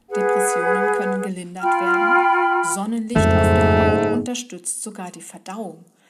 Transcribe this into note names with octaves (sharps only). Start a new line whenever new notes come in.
G#4 B4 F#5
F4 G5 B5 F6
F#1 F2 G#2 A3